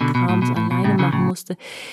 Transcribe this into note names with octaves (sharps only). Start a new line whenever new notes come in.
B2 D3
B2
A2
B2
A2
B2
A2 C#3
C#3 E3
A2 C#3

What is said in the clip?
Krams alleine machen musste,